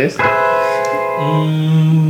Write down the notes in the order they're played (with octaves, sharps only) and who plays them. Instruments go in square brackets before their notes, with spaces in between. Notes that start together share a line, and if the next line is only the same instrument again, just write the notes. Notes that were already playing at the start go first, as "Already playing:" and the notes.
[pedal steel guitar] G#4 B4 C5 E5 F#6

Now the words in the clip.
es? Mm,